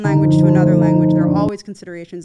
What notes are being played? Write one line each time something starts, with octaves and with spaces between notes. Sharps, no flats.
D3 D#4
F3
F3
A3
D#4
F3
D4